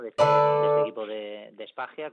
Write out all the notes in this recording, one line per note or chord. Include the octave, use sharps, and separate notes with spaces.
D3 A4 B4 D5